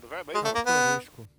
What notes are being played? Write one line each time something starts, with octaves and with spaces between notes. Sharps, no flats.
G#3
A3
A#3
B3